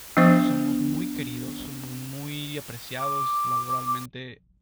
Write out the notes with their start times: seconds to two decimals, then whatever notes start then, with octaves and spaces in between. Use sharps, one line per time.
0.17 F3 B3 D4 C5
2.99 D6